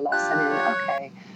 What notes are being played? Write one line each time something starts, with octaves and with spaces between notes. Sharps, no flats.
D4 F4 G4 F#6
C#5